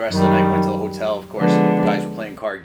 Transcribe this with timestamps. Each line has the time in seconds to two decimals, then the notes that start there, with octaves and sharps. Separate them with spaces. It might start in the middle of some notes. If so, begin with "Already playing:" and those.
0.10 F#2 D#3 G3
1.38 D3 F3 G#3 B3 D4